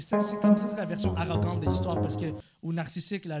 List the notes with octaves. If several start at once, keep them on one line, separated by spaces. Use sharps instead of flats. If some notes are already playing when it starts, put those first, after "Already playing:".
G#3
G#3
F#2
G#2
F#2
G#2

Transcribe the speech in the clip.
ça c'est comme ça c'est la version arrogante de l'histoire parce que ou narcissique la,